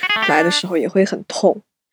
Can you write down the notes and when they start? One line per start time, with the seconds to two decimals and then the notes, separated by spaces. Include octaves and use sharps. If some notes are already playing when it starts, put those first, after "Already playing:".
0.03 F#4
0.09 G#4
0.16 A3
0.22 G4
0.29 D4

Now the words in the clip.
来的时候也会很痛，